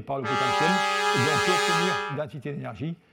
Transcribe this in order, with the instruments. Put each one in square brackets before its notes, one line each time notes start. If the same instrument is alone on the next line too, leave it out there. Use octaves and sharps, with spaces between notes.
[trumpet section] G3 G#4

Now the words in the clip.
par le potentiel, eh bien on peut obtenir des densités d'énergie